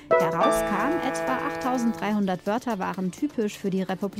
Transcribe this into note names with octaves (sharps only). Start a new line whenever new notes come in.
F#3 B4 E5
E3 A3 D6